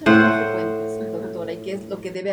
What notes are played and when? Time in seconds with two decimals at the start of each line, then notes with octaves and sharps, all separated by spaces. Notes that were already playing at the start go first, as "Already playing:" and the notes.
0.06 A2 C5 F#5